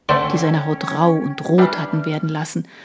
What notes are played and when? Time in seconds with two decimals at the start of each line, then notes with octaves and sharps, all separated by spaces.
0.09 D3 A3 C4 C#4 D5 G5
1.58 E3 G3 D4 F6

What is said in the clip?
die seine Haut rau und rot hatten werden lassen